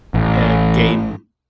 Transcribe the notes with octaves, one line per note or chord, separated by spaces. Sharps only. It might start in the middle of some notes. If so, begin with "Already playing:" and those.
A1